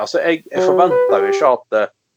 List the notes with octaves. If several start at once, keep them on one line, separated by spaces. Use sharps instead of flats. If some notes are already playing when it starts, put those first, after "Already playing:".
F#3
B4
G4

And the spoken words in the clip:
Altså, jeg, jeg forventer jo ikke at, eh,